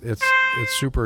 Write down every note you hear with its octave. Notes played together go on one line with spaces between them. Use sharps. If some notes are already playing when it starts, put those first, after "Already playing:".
C5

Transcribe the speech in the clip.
it's it's super